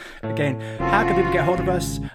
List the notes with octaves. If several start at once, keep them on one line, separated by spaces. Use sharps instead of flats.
A2 A3
F#1 F#2 C4 F4 F#4 A4
G#1 C#3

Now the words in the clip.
again, how can people get hold of us?